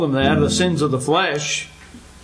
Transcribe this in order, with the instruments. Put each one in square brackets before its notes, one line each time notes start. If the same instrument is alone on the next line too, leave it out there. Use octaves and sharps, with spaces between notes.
[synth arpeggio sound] F2 F3 G#3 B3 E4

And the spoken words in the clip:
them that, the sins of the flesh,